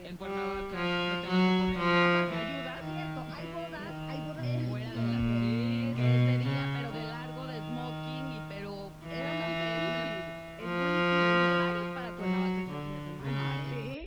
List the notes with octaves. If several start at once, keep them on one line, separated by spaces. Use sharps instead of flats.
G3
F3
F#3
F3
E3
D#3
E3
D#3
B2
A#2
B2
C#3
D#3
E3
F3
F#3
D3
C#3